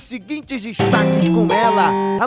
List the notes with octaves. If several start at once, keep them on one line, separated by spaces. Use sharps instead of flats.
C#2 A2 G3 D4 G4 F#5
E3 G3 C4 F#4 C5 D5
F3 E4
A#4 A5 A#5
G3 A#5